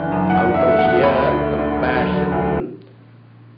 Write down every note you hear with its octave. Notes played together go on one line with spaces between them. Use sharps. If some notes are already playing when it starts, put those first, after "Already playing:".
Already playing: F#1 D3 E3 D4
F#2
E2 F#5
D4
E5
A3
F#5
B2
D2 B5
D4
A3
D3
E1
F#3
D3
D2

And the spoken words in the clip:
out of sheer compassion,